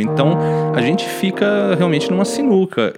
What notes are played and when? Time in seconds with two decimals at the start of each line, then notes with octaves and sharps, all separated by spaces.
0.04 D#3 G3 A#3 D#4
0.69 C3 F3 C4
1.33 C3 D#3 G3
1.99 A2 G3 A#3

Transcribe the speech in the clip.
Então, a gente fica realmente numa sinuca.